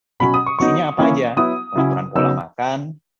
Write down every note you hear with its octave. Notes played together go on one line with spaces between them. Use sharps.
B2 F#3 C#4 B5
D#6
C#6
F#3 B3 D#4 C#6
E3 A#3 C#4 E4
F#3 B3 E4 D#6
C#3 F#3 C#4 E4
C#3 F#3 B3 D#4 E6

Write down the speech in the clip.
Isinya apa aja? Pengaturan pola makan,